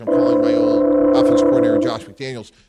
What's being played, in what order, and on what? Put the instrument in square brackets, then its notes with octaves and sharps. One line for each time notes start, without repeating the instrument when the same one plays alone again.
[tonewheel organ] D4 E4 B4 C5